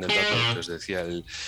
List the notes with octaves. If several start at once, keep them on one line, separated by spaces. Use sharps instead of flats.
G#3
A#2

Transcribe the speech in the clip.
del dato, lo que os decía, el,